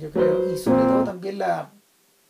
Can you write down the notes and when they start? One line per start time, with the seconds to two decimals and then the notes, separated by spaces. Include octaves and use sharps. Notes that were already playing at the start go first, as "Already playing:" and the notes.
0.15 F#3 B4 C5
0.66 A#2 C4